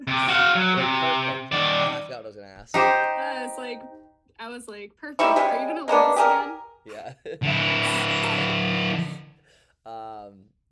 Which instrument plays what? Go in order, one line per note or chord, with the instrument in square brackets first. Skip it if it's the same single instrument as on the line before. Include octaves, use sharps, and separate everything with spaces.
[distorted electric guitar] C3
F#4 F5
F#3
C3
D#3 D5
[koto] D#4 G4 C5
[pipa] G3 D#4 E4 C#6
G3 G#3 C#4
G#3 A#3 B3 D4
G4 G#4 A#4
[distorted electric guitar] D3 E4